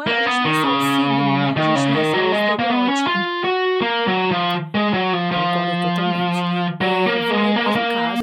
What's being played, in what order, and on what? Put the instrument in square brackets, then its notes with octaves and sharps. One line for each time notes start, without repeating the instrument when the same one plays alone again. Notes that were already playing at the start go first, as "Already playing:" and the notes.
[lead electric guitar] A#3
B3
D#3
C#3
D#3
C#3
D#3
F#3
G#3
A#3
B3
C#4
F4
F#4
A#3
F#3
F3
G#3
F#3
F3
F3
F#3
A#3
G#3
A#3
G#3
A#3